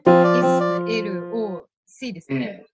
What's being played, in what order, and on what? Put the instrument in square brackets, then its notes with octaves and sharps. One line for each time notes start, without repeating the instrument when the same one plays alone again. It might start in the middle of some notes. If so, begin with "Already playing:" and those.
[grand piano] F3 F4 [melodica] C4
[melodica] D5
C4
D5